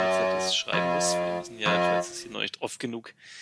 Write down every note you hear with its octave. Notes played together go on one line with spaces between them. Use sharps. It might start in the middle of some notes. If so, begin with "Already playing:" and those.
Already playing: F#2
F2
F2